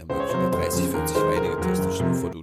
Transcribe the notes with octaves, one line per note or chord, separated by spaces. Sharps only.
C#2 C5
C#5
C3 F#3 C5
F1 C5
F2 C#3
D#2 A#4
D#3 G#3 C5
F1 A#4
G#4
A#4
D#2 D#3 F#3
F#1
F2 C3